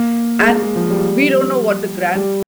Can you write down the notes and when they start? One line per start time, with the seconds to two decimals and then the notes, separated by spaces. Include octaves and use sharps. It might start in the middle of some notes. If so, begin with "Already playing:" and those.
Already playing: A#3
0.40 G#3
0.48 A#3
0.62 G#3
0.76 F3
0.90 G3
2.15 G3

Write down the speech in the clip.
And we don't know what the grand